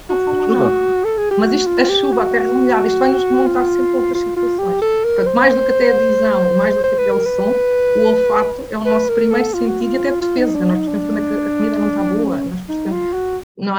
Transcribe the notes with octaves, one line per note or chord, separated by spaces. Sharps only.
F#4
A4
G#4
G4
F#4
F4
G4
F#4
F4
F4
F4
G4
A4
A#4
C5
C5
B4
A#4
B4
B4
A#4
A4
F4
F#4
F4
F4
D#4
D4
D#4
D4
C#4
D#4
F4
F#4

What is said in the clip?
com fome ou não, mas isto, a chuva, a terra molhada, isto vai nos remontar sempre a outras situações. Portanto, mais do que até a visão, mais do que até o som, o olfato é o nosso primeiro sentido e até defesa. Nós percebemos quando a comida não está boa, nós percebemos, não